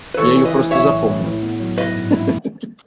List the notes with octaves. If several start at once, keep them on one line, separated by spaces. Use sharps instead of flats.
B4
E3 A4 C#5
E3
B4 D#5
E3
B1 C#5 E5
A2
A2
E4
B3
F#3
E4 B4 D#5
G#2
E4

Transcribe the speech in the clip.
Я ее просто запомнил.